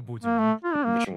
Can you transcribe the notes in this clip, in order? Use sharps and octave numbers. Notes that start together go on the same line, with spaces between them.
A#3
A3
F4
D4
A#3